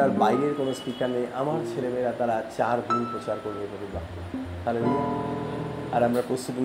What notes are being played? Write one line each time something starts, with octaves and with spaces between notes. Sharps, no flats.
G2
G#3
D#6
A#2
E6
E2
F2
C4
F2
E1 D3 B3 F5 A5 B5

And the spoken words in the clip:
আর বাইরের কোনো স্পিকার নেই। আমার ছেলেমেয়েরা তারা চার দিন প্রচার করবে প্রভুর তাহলে আর আমরা প্রস্তুতি